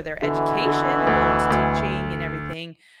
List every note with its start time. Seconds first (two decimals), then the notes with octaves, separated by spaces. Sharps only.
0.22 B2 D3 E3
0.65 D3
1.07 D2
1.51 D2